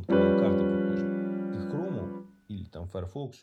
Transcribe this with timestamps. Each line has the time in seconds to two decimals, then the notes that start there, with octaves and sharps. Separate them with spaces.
0.09 F3 G3 C#4 B4